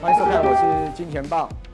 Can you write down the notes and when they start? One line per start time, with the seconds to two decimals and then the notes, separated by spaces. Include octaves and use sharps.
0.08 G#5
0.17 A#4
0.25 G4
0.34 E5
0.43 G4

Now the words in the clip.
欢迎收看，我是金钱豹，